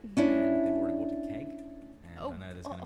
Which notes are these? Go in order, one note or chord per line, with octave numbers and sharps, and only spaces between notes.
C#4 D4 E4